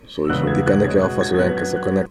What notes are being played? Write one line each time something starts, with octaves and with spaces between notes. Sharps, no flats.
E6
E2 C#3 G#3 B3 F#6
G#6
F#6
B2 G#3 C#4 G#6
F#6
G#6
G#6
F#2 F#3 B3 F#6
G#6
F#6